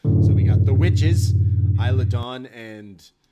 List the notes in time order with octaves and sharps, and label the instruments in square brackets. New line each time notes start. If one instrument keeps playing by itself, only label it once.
[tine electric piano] F#2 A2 D3